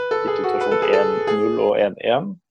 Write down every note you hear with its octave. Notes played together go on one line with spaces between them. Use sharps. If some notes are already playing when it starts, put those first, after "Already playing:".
Already playing: B4
A4
G#4
F#4
B4
A4
G#4
A4
G#4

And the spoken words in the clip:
gitt ut versjon 1.0 og 1.1.